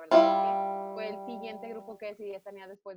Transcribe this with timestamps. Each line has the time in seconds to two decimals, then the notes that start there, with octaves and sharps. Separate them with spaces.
0.11 G3 E4 F4